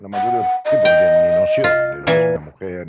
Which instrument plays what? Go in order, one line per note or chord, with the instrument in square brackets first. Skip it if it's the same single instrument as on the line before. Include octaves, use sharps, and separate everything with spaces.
[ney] F#5
D#5
[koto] G5
F4
A#2 E3 G#5